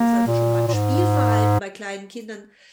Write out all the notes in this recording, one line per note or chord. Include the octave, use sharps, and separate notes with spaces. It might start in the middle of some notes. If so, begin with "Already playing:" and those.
Already playing: A#3
A#2
A#2
G#2